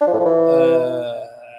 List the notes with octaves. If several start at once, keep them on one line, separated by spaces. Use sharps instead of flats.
D4
F3
A2
F3
E3